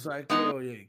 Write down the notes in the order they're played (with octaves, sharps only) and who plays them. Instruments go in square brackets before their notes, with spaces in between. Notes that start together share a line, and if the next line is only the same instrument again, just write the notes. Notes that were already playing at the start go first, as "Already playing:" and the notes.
[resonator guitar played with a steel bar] G#3 B3 D#4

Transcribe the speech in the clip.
sabes que, oye,